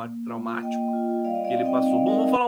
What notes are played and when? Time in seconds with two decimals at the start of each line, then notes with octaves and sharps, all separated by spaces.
0.01 A#3
0.32 F4
0.62 A#3 D#5 G5
0.93 F4
1.24 G3 D5 F5
1.35 D#5
1.45 D5 F5
1.55 C4 D#4
1.65 D#5 G5
1.86 G3 D5 F5
2.07 A#4 D5
2.16 C4 D#4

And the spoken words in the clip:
traumático que ele passou. Bom, vamos falar